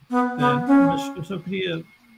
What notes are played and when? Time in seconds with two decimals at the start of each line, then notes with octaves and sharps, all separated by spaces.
0.10 B3
0.39 B3
0.67 C#4